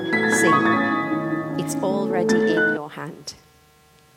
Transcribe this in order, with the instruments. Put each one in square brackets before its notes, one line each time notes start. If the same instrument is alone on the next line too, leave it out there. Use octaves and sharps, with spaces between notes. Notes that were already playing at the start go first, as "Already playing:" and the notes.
Already playing: [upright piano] E3 F#3 G#6
A3 B6
A6
E3 G#6
C#6
E4 D#6
A6
C#4 B6
D#3
D#3
D#3
C#4
C#4
A3
A3
A3 A6
D#4
F#6